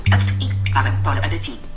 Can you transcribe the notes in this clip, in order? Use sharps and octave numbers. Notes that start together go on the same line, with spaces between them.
G2